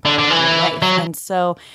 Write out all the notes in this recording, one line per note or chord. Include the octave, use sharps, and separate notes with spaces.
D3
D3
E3
F#3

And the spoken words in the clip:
part of your life. And so